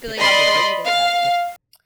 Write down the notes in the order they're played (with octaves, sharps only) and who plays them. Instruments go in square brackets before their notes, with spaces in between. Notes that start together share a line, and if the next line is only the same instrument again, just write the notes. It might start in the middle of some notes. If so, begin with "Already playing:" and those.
[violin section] D5 D#5 B5 C6
F5